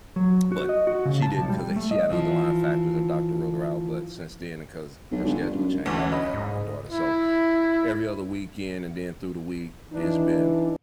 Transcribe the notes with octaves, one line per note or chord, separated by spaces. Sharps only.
F#3
F#4
D#5
F#4
C#3
A5
B1
G3
A3
D#5
E3 F3
B1
G1
G2
F#2
D2 D3 E3 C#4
D#5 B5
G#2
E4
E3 D4 D#4